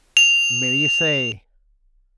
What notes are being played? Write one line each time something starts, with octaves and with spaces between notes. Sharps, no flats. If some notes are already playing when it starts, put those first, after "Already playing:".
F7